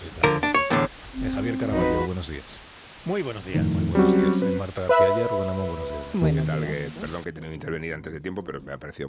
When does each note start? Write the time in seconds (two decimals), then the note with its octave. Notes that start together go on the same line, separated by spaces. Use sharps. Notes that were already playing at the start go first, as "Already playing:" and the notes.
0.24 D3 F3 A#4
0.43 D4
0.54 C#5
0.70 E2 A2 D3
1.13 C4
1.72 A1 F3 D#4 F#4 B4
3.54 F2 A2 D#3
3.95 F#3 G3 C4 C#4 F#4
4.42 B4
4.89 B4 E5 B5
6.22 D#2